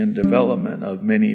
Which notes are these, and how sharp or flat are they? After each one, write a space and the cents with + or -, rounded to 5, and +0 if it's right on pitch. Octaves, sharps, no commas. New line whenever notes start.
G3 +0 C#4 +0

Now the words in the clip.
and development of many